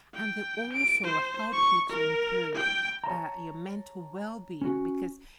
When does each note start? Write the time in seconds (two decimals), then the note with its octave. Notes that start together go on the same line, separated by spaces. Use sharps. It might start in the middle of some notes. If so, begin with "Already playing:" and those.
0.14 G5
0.73 D7
1.04 C5
1.52 C#6
1.90 A#4
2.55 G5
3.04 C#5 A5 A#5
4.61 C#4 F#4